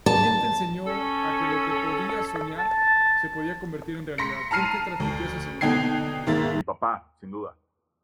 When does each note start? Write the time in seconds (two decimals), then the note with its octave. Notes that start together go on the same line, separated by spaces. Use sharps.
0.06 A5
0.87 C#4 A4
2.58 A5
4.18 C6 A#6 B6 C#7
4.51 A5 A#5 F6 C7 D#7
5.00 D2
5.61 B2 D3 D#4 G5 G#6 C7
6.27 G#2 D#3 A#3 E5 A6